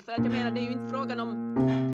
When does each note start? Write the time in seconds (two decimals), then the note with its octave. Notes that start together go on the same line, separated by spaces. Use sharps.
0.18 A#2
1.56 C3